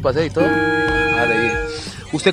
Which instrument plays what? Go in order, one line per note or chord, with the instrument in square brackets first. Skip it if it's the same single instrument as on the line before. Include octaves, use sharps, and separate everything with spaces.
[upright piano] D#3 E3 [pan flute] A#4 [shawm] G#5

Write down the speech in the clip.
paseos y todo? Ah, re bien. ¿Usted